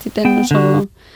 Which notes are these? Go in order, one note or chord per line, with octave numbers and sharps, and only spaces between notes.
B3 G5
D3 F#4